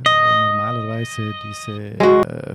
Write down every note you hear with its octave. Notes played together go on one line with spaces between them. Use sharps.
D#5
G#3 F#4